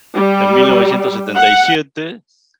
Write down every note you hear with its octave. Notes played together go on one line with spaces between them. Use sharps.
G3
F#5